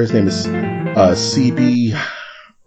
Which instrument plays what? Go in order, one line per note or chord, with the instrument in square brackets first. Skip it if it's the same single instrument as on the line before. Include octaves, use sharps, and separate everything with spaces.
[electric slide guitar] F3 A3
G2 A3
F3 A3
F4
A2 G4
E3
C5
G3 A#4
A2
A2
E3
D4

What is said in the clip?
His name is, uh, CB.